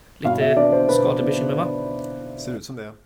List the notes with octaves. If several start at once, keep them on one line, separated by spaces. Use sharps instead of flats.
B2 F5
E5
B3 D4 D5
C5
B2 B4
B3 D4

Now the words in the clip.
Lite skadebekymmer va? Ser ut som det.